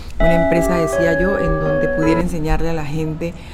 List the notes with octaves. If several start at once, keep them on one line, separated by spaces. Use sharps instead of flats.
C#4 E5
G4
C#4 C#5
G4
B3 C#5
E4 A4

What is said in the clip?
una empresa, decía yo, en donde pudiera enseñarle a la gente